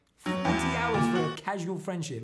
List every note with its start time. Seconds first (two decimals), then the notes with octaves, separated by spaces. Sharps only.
0.26 F#3
0.45 E2
0.94 A#2
1.15 F#4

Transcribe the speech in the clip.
40 hours for a casual friendship.